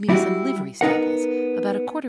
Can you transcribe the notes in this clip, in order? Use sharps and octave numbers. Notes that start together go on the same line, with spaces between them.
G3 E4 F#4 G4
B3 D#4 A#4 F#5